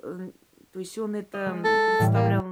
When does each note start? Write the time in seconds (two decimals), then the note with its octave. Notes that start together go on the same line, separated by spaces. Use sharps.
1.34 D#5
1.46 G#3
1.65 A4
1.99 A2 E3 G3
2.14 A#3